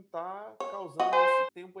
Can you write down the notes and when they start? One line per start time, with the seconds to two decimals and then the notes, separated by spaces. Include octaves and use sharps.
0.60 C#5
1.00 F#4 D#5
1.13 C5 G#5